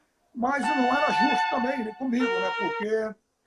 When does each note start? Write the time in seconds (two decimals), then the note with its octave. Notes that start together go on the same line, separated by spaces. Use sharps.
0.59 F#5 A5
2.20 A#4